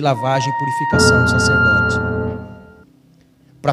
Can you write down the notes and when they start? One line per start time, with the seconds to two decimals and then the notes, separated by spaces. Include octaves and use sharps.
0.15 A#5
0.93 D#1 B1 F2 F6